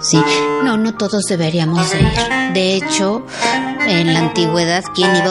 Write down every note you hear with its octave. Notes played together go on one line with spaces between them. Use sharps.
D3
F#3
G3
A3
A#3
C4
D4
D#4
A#3
C4
C4
D4
D4
C4
A3
A#3
A3
G3